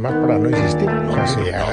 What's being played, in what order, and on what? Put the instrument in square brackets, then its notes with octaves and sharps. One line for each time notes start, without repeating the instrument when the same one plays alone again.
[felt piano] D#3 [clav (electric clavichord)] B3
[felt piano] D#1 A6 [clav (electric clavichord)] D4
[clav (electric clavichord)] A3
C3 G5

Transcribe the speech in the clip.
más para no insistir. No, O sea, sí, no,